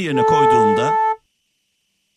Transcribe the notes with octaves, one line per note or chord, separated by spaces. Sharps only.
A4